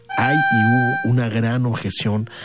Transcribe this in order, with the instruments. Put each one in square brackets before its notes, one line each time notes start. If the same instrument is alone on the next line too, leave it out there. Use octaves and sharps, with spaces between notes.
[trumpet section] G5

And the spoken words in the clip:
hay y hubo una gran objeción